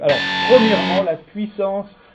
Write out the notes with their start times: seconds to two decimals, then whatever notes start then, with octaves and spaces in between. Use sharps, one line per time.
0.09 F#2 A5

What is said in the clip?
Alors, premièrement, la puissance